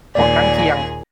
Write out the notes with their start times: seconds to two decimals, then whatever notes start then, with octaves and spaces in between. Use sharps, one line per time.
0.15 D#2 A#2 G#4 D5